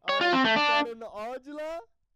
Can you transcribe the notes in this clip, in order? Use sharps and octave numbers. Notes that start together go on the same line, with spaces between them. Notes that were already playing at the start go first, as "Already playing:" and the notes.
C#5
F4
C4
A3
D4